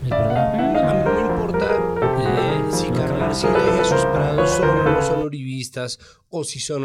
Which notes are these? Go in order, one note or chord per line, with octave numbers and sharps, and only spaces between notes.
C#3 D5 E5
F#5
A3 D#5 F5
E3 E5 F#5
D#5 F5
D2
D#5 F5
D3 A#4 C5
F2
G3 A#4
B4
G#4 A#4
F2
A#4
C3 G4 A4
G4
G3 F#4 G#4
G4 A4
D#3 G#4 A#4
F2
C3
C2
F3 G#4 A#4
A4 B4
C2 A4 B4
A4 B4
C#3 A#4 C5
D2
F3 B4 C#5
B4
D2 A#4 C5
C5
C#3 A4 B4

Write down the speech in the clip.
Es verdad. a mí no me importa eh, si Carla Arcila y Jesús Prado son o no son uribistas, o si son